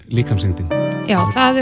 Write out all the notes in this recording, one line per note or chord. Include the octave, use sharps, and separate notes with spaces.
D3 B3
C#3 F3 G3 D#4 D5
A5 C#6